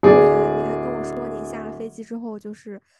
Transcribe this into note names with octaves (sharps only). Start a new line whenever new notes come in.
D1 G#4 D5